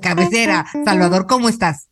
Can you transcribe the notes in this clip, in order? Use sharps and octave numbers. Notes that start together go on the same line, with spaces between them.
F4
D#4
D4
D#4
F4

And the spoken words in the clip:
cabecera. Salvador, ¿cómo estás?